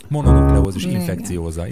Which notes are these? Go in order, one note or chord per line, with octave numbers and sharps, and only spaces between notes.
C#2